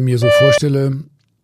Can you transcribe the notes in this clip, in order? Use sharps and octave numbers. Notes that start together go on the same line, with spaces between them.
D5